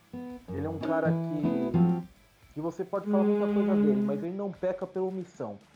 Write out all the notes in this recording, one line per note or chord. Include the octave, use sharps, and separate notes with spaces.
B3
F#2
C#4 D#4 E4 A4 A#4 C#5
E3 E4 B4
A3 B3 E4 G#4 B4
F3 F#3 C4 F4
G#3